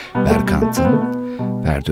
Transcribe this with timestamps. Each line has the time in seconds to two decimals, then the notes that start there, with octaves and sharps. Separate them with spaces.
0.15 B2 G3 B3
0.30 A3
0.46 G3
0.62 A3
0.77 C4
0.84 B3
0.93 A3
1.01 B3
1.39 B2 G3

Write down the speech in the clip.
Berkant'ın, Ferdi